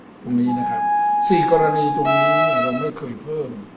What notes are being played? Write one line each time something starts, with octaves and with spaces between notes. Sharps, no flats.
G#5
E5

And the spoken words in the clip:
ตรงนี้นะครับสี่กรณีตรงนี้เนี่ยเราไม่เคยเพิ่ม